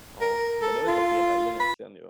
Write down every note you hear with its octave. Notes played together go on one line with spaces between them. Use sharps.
A#4
A4
F4
B5